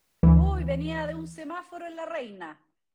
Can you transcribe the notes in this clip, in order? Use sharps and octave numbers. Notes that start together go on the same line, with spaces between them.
D2 E3